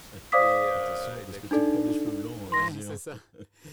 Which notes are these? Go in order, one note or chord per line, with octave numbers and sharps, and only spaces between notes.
C5 D5 F5 D6 D#6 B6
D4 D#4 A4 D5
C6 A#6